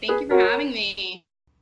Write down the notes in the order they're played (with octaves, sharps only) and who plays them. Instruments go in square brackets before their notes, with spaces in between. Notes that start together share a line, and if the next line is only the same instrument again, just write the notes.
[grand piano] G#4 B4
[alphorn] F#4 [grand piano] A#4 C#5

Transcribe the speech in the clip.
Thank you for having me.